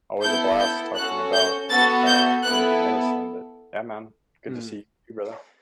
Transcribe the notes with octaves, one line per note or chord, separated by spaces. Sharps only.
B3 E4 A4 G6
G6
C#4 F#4 A4 F#6
G6
B3 F#4 A4 A6
G6
B3 E4 A4 F#6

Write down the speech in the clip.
Always a blast talking about uh, energy medicine. But yeah, man, good to Mm. see you, brother.